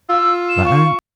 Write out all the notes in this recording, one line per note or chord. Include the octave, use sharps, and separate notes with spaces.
F4 E6
E7
C#6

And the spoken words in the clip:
晚安。